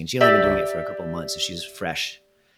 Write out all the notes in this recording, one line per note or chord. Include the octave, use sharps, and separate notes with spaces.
G4 D5 E5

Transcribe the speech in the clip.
And she'd only been doing Wow. it for a couple of months. So she's fresh.